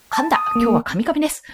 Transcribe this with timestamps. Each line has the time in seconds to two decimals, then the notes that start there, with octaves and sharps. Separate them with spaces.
0.13 A5
0.35 D#6
0.56 A#3